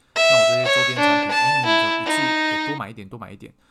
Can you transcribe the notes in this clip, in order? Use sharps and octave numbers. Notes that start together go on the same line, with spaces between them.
E5
C#5
D4
A5
E4
D#4